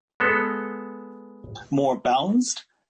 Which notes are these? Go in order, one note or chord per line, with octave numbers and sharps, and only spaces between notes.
G#3 B3 A4